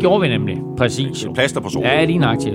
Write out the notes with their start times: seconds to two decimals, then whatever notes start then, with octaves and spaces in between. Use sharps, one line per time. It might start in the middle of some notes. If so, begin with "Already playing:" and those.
Already playing: E2 F#4
0.34 C#3
0.80 E3
1.26 E2
1.73 C#2 F#4
1.90 A4
1.96 E4 G#4
2.19 C#3 G#4 B4